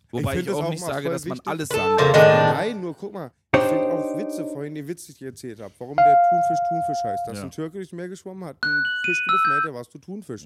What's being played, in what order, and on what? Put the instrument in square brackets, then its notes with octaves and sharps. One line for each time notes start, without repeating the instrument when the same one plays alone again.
[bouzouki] A4 B4
A#2 C#3 A#3 C5
A2 D#3 G#3 D4
[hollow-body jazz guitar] D4 D#4 G4 C5 C#5
[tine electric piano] F5
[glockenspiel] F#6
F#7
D#7
E6
G6